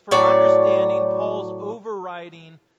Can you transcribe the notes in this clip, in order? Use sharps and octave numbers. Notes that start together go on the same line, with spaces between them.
A2 F#3 C#5 D5